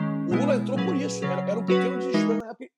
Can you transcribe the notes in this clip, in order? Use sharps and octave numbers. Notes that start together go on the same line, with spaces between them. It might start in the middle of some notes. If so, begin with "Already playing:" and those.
Already playing: D#3 G#3 C#4
B2 G#3 B3 E4
A#2 F#3 C#4 G#4 B4
C#3 F#3 C#4
F#3 C#4 F#4 B4
E3 G#3 D#4 A#4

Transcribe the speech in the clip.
O Lula entrou por isso. Era, era um pequeno desespero na época.